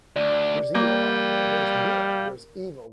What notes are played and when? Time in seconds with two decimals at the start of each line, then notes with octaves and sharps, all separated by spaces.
0.16 D2 D4 D5
0.75 G3 A#3 F5 G5